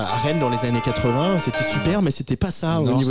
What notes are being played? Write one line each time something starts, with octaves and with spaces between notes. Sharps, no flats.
A4 D5 D6
D#4
A4 D5
D#4 D6
A4 D5 F5
D#4 F5
A4 D5
D#4
A#4 D5
D#4 G5
A#4 D5